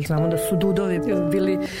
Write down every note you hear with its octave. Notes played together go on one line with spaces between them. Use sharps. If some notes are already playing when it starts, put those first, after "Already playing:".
A4 E5
A4
A4
A4
A4
D4
D4 D5
D4
D4